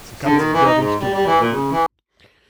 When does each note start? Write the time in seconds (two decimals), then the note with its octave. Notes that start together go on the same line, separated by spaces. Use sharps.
0.25 D3
0.37 D#3
0.53 E3
0.65 D#4
0.79 G#2
1.00 G3
1.14 G3
1.27 E3
1.41 A#2
1.52 C#3
1.72 E3